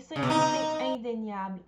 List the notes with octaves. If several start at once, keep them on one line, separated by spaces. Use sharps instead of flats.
C#3
B2
D#4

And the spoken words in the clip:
Ça ici, c'est indéniable.